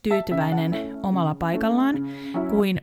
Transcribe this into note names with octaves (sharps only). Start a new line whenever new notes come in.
E5 A5
C#3 E5
A5
F#5
A3 C#4 E4 E5
C#3
A3 C#4 E4
C#3
F#3 C#4 E4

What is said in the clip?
tyytyväinen omalla paikallaan kuin